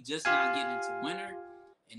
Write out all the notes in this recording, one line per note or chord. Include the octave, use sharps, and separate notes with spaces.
F4 G4 F5 G#5